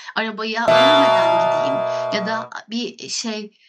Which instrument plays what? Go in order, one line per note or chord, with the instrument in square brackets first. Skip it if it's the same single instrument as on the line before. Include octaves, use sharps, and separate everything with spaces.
[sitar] B2 A#3 [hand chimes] E5